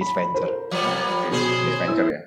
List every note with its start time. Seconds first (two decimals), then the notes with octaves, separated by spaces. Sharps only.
0.01 B5
0.34 A#4 C5
0.71 F3 G3 B3
1.31 B2 C#4 G#4 C5
1.87 E4 E6